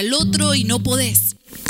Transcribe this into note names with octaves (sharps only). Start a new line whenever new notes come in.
G#2 F3 G3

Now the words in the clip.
el otro y no podés